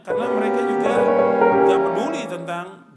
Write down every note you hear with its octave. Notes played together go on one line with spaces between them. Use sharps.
B4
B2 A#3 C#4 G4
G3 A#3 C#4 C#5
B4
C#5
C#5
A#4
E3 G3 A#3 C#4 G4